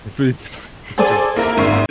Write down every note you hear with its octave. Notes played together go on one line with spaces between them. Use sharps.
G#4 A4 C5 D5 G#5 D6
A#3 E4 A#4
G#1 G#2 E5 C#6 C7